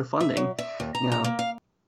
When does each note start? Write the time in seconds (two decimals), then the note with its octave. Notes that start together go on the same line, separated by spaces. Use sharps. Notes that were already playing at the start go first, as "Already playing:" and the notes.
0.20 E5
0.37 F#3
0.58 E5
0.80 D#2
0.95 A#5
1.12 A#5
1.24 A#3
1.39 F5